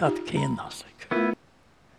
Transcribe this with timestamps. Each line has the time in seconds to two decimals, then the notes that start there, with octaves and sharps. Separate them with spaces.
0.06 D#4 F4 G4
0.37 A#5 B5
1.11 A3 B3 E4 F4 A#4 B4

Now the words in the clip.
hat gehen lassen können.